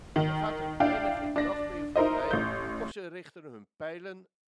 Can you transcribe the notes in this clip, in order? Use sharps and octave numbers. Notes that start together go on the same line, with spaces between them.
D#3
D4 E4 F5 G5
D4 A#6
D#4 E4 A#4 C5 D#5
A1 G6